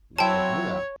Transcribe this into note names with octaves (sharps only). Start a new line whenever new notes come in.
F#3 C4 E4 C#5 G5 A5